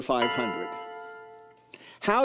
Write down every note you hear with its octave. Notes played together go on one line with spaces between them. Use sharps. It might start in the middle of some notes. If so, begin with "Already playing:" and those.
A4 F5 B5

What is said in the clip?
500. How